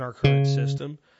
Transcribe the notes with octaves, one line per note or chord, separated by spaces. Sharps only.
C#3